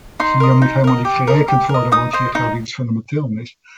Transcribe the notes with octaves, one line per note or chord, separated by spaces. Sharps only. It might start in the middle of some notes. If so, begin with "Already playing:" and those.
D#4 C6
A#4 D#5
D#4
A#4 D#5
G4
A#4 D#5
G4
A#4
D#5
D#4 D#6
C5 D#5
D#4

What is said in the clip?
hier moet helemaal niet gerekend worden, want hier gaat iets fundamenteel mis?